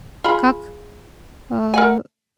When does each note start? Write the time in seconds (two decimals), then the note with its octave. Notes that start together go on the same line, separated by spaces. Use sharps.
0.24 F4 G#4 B5
1.74 A#4 F#5 G#5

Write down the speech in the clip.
как э,